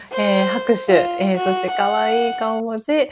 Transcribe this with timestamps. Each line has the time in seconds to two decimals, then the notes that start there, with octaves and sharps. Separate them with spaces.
0.12 C5
0.89 F4
1.35 F#4
1.71 F#5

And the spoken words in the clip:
えー、拍手、えそして可愛い顔文字、